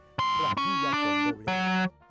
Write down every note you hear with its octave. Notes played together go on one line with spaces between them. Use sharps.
G2 C6
C#4
D4
F#3